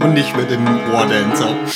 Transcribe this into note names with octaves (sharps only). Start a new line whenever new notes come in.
C#2 E4
C#2
C#2
C#3
D3 D#4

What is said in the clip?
Und nicht mit dem Wardancer.